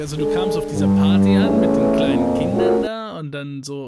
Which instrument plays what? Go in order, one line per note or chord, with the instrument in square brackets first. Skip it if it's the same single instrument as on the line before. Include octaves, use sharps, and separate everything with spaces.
[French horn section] G#3 D4 G#4 A4
G2
E3 G#3 A3 B3 C#4
F2 A#2
G#3 C#4 F4 F#4 A4 A#4